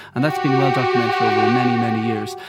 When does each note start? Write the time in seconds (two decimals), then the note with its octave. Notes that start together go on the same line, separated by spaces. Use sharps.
0.21 F#4 G4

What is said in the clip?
And that's been well documented over many, many years.